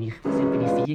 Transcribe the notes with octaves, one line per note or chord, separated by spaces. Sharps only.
F#2 C#3 E3 G#3 C#4
B2 G#3 B3 D4 F4